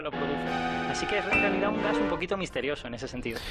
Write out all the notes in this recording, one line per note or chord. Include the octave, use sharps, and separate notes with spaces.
E2 F4 F#4 G#4
F#5 G5 D#6
A#1 D3 G3 D7 E7
D3 D4 A#4 B4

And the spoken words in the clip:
lo produce. Así que es en realidad un gas un poquito misterioso en ese sentido.